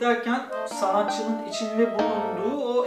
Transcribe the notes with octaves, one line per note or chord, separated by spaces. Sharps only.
A3 C5 D#5
A#3 D4
G5
D#5 E5
G#2 A3 A#3 D#4 A4